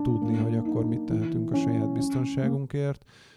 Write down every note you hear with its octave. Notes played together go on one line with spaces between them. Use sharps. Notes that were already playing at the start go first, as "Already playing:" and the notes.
Already playing: D4
A#3
D#4
E3
C#4
C#4
A#3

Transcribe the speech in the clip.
tudni, hogy akkor mit tehetünk a saját biztonságunkért,